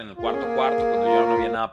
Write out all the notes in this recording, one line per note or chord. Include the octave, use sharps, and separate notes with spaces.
F4
A#3 G#4
C#4
A#3
F4 A#4
C#5
F4 A#4